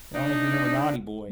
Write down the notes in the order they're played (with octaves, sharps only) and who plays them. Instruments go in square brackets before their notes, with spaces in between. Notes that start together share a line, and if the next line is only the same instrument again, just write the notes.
[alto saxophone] D4 [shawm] D#4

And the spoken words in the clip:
I don't know if you remember Naughty Boy.